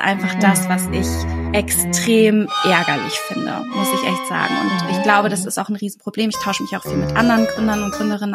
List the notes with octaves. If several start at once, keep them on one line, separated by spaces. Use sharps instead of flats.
F#3
E2
F3
G5 G#5 D6 D#6 F#6 G6
A4
D#5
C4 C5 C6 C#6
F4 A4 G5 C#6 G6 A6
C#4 A5
C5
D2
E4
C#5
C#2
D#6
D4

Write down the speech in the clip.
einfach das, mhm. was ich extrem ärgerlich finde, muss ich echt sagen. Und mhm. ich glaube, das mhm. ist auch ein Riesenproblem. Ich tausche mich auch viel mit anderen Gründern und Gründerinnen